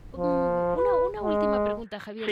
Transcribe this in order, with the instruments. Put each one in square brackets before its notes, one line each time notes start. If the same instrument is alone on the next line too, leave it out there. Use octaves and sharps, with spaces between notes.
[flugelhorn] F3
B4
G#3